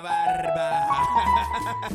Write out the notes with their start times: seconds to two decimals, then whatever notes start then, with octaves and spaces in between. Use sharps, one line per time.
0.10 G#5
0.26 F#5
0.45 E5
0.71 G#5
0.90 C#6
0.98 B5
1.15 A#5
1.26 B5
1.33 A#5
1.51 B5